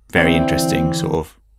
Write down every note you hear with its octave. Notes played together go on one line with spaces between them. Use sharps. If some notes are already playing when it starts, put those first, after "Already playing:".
D3 E3 C4